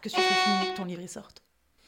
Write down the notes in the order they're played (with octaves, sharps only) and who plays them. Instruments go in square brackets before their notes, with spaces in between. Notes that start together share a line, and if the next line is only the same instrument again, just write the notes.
[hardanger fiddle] F#4